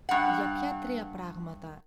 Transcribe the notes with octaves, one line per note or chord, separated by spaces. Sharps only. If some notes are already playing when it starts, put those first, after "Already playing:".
G2 F#5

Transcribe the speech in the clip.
Για ποια τρία πράγματα